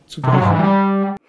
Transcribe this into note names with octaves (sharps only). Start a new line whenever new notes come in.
C3
F#3
G#2
E3
G3